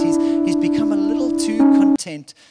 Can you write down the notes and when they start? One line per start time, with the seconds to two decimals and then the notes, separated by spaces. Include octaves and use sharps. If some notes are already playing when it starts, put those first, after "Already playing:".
Already playing: D4 E4
1.59 C#4 D#4